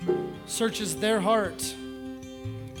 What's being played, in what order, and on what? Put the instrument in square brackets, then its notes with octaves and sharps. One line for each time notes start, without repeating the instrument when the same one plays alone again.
[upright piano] D3 G#3 G4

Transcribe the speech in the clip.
searches their heart.